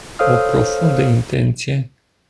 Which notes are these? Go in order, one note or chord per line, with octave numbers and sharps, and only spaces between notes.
A4 C5 C#5 F5 D#6 F6